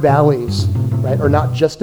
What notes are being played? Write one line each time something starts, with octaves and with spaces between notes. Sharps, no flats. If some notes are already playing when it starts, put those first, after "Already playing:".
B2 D3
G2
F#2 A2
A2 C3
A2 C3
G2 B2
F#2 A2
B2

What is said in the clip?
valleys right, are not just